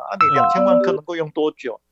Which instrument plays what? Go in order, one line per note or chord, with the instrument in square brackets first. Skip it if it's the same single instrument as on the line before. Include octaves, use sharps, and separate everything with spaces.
[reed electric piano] E6
[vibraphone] F5 F#5 C6
B3 D5
G4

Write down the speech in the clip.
啊，你两千万颗能够用多久？